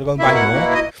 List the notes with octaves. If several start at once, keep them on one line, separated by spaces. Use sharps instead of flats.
B2 A#3 E4 E5
F#5
B2 A#3 E4
D#5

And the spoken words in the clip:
to go and buy more.